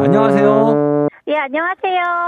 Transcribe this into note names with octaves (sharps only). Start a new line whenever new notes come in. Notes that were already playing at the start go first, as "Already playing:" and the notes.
Already playing: C#3
D3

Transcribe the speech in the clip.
안녕하세요. 예, 안녕하세요.